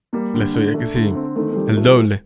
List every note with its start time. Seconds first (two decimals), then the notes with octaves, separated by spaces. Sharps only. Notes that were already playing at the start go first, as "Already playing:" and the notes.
0.13 G3 A#3
0.34 D3
0.54 D4
0.74 A3
0.95 D3
1.15 C4
1.36 D#3 A3
1.51 A3
1.56 F2 G3
1.77 F3 A3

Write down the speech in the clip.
Le subía que sí, el doble.